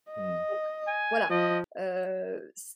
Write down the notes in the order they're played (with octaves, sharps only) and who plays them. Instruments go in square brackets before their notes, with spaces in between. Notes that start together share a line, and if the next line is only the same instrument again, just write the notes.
[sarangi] D#5
[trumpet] G#5
[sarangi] F3 [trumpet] D#5